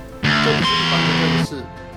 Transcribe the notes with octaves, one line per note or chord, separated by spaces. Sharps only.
D2
E2 C6